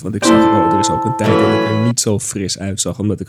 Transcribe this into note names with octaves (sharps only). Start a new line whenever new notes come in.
E4 A4 C5 D5
E3 F#3 A3 C#4 B4